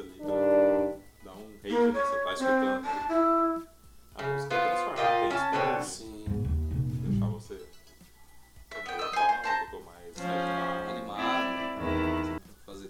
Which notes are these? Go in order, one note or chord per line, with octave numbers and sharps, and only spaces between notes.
G2 D#3 D4
A#3
C#5
C4
A5
E4
C#3
B3 F4 C5
A#2 F4 D#5 G5
C#4 A5
B2 D3 C4 C#5
G#2 B2
D#2
F1 A#2
A1 G3
E5
B3 G5
D#5 E6
C5 G#5
C5
C5 A5 A#5
F3 C#4 C5
C4 E4 D5
E2 D#3 E4